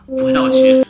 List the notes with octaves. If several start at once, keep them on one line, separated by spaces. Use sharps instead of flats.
C4
C4